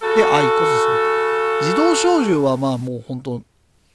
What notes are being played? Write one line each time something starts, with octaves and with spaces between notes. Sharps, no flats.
C#3 F#4 A4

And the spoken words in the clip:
で、愛こそ全て。自動小銃はまあもう本当